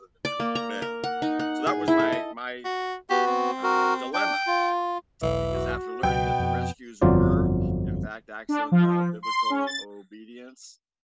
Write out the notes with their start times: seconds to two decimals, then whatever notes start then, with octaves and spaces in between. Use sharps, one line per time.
0.25 D5
0.40 A#3
0.55 A#5
0.82 A#4
1.04 F#5
1.22 D#4
1.39 F#5
1.67 G#4
1.88 E4
1.99 A4
2.12 D#5
2.65 F#4
3.10 B3 F#4 G4
3.27 C4
3.63 F#4 A#4
4.14 D4 G5
4.47 F4
5.22 E1 B1 E3
5.48 F#4
6.03 C#2 B2 F#3 B3 G5
6.39 F2
7.02 G1 F2 F#3 F4 C5 D5
8.49 D4
8.72 F3
8.86 F3
9.23 C6
9.50 C#4
9.67 A6